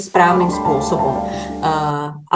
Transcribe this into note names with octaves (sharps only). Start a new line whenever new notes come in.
G3 G5 B5
D2 B5 D6
A5 C6
D3 G5 B5
D2 F5 A5
G3
E5 G5
D2 A5
G5
G3 D5 F5
D2
D3